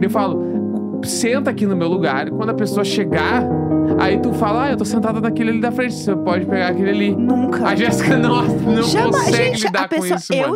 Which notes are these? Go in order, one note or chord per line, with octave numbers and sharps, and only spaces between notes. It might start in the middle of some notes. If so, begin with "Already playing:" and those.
Already playing: G#2
C4
F3
G#2
G#2
C4
F3
G#2
C3
C4
G3
D#4
C3
C4
G3
D#4
F2
B3
D#3
D#4
F2
B3
D#3
D#4
G#2
B3
D#3
D#4
G#2
B3
D#3
D#4
G2
B3
F3
D#4
G2
B3
F3
D#4
C2
D#3
C3
C2
C2
D#3
C3
C2